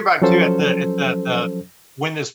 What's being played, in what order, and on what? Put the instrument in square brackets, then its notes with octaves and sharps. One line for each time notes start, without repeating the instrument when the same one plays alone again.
[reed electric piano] F3 F#3 C#4 A4 C5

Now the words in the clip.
about too at the at the, the when this